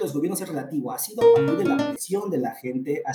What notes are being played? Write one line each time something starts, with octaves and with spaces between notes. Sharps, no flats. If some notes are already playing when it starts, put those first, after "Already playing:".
A#4
C#3
D4
C#4
D4